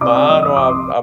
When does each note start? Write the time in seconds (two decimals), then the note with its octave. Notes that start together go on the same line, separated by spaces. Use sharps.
0.01 C3 D5 D6
0.15 D5 D6
0.29 F3 D#5 D#6
0.42 D#6
0.57 C2 D6
0.70 C6